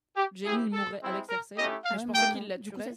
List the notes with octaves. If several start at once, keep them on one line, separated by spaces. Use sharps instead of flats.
G4
C4 E4 G4 G#4
A4
G#3 C4 E4
A#4
A3 C#4 E4 G4 D#5
F5
A#3 D#4 G4 G5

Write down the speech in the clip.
Jamie mourrait avec Cersei mais Ah je ouais, pensais qu'il la Du coup tuerait ça